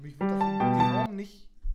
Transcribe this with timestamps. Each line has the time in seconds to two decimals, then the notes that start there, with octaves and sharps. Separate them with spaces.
0.21 G3
0.41 A5
0.60 B2 G5
0.80 A5